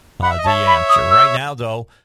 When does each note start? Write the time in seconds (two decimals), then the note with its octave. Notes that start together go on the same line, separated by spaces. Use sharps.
0.22 F#5 B5
0.30 E5
0.38 D#5
0.45 C#5 E5 A5
0.67 B5
0.89 D#6
1.11 E6